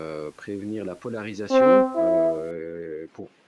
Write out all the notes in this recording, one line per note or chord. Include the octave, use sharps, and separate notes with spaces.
C4
E4